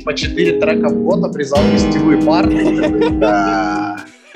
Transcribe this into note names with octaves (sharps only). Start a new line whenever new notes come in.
C4
D#4
G#4
C3
A#3
G3
G3
F3
G#2 D#3 E3 G3 B3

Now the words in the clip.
по 4 трека в год обрезал гостевые парты.